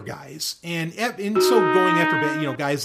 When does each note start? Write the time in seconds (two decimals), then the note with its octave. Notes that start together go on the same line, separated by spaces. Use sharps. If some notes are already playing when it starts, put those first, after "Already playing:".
1.35 D#4 F#4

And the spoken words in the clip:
guys, and and so going after bad, you know, guys